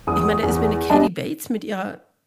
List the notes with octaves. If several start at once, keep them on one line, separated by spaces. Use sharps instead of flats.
E2 D#6
E2
G3 D4 D#5 A5